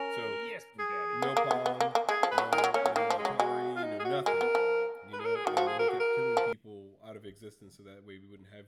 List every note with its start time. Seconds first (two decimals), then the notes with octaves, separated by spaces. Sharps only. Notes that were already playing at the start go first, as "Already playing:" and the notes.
Already playing: C#4 A#4
0.79 G#4
1.22 B3
1.37 A#3
1.51 B3
1.66 B3
1.81 A#3
1.95 A#3
2.09 G#3 G#4
2.23 F3
2.31 B4
2.38 F#3
2.52 D#3 A#4
2.58 G#3
2.64 F#3
2.74 A#3 C#4
2.86 F#3
2.96 D#3 A#3
3.10 F3
3.18 G#3
3.25 F#3
3.39 G#3 F#4
3.76 F4
3.83 D#4
3.99 G#4
4.05 F#4
4.26 G#3 A#4
4.41 B3
4.55 F3
5.13 B4
5.20 G#4
5.25 A#4
5.35 G#4
5.46 D#3 F#4
5.57 F3 F#4
5.67 G#4
5.79 A#4
5.89 F#4
6.00 A#4
6.37 F3